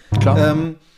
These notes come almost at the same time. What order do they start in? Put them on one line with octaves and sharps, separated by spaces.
G#2 C#3 F#3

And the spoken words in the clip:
Klar. Ähm,